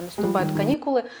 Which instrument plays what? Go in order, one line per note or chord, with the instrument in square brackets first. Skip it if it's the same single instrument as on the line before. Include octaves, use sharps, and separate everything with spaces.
[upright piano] G#3
F3 G3
D#3
D#3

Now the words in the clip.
наступают каникулы,